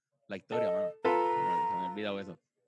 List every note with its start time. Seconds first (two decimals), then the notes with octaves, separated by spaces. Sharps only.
0.52 A4 D#5
1.05 F4 A4 B4 A#5